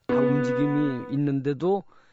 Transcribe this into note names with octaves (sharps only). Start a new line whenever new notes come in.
B3